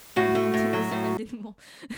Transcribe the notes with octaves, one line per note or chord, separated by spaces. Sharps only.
A2 F#4
A3
A2
F#3
A2